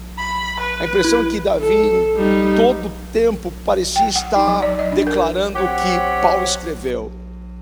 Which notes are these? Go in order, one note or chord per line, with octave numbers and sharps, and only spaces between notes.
B5
B4
E4
A4
G3 D#4
G5
F#5
D#4
F#3
D5
D#5
D4
A#4
C4 G4 C#5 F#5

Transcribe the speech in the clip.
A impressão é que Davi, em todo tempo, parecia estar declarando o que Paulo escreveu: